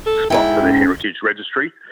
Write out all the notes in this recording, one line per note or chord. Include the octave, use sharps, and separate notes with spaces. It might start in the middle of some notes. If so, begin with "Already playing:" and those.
A4
G#2 D#3 E4 G5
C#4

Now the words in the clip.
spot for the Heritage Registry.